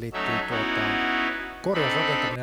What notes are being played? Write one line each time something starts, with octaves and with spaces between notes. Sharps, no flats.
F#3 A3 C#4 D#4 E5
B3 C#4 D#4 E4 F#4
C4 D4 D#4 A4 B5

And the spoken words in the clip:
liittyy tuota, korjausrakentaminen